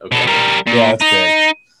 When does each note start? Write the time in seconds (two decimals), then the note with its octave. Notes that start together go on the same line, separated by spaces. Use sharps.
0.12 B2 A4
0.27 G3 A#4
0.67 A#2
1.01 D#4